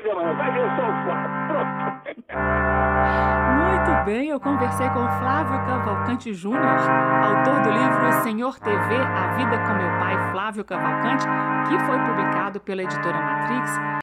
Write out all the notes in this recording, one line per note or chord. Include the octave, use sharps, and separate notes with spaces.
D3 G3 C4
D2 C3 G3 D4
G2 D#3 G3
C3 D#3 G#3 C4 D#4
G#2 F3 A#3 D4
D3 G#3 C4 D#4
D3 G#3 D4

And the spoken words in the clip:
ver mais, vai ver só o Flávio, pronto. Muito bem, eu conversei com Flávio Cavalcante Júnior, autor do livro Senhor TV, A Vida com Meu Pai, Flávio Cavalcante, que foi publicado pela editora Matrix.